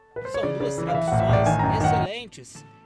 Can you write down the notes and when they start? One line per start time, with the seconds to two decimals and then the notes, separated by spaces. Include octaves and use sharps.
0.16 B4
0.25 C5
0.34 C#5
0.43 C#3 D5
0.60 C#3 D5
0.78 E3
0.89 F5
0.94 E3 E5
1.08 A1 F#5
1.20 E5
1.29 A1 D5
1.46 D#3 G#5
1.59 F#2 A#5
1.81 D#3 F#5